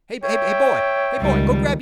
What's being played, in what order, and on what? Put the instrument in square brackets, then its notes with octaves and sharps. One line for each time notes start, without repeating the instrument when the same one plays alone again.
[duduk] C#5 [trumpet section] E5 G5
[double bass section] C#2 D#3 [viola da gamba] G3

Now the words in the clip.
hey, hey, hey, boy. Hey boy, go grab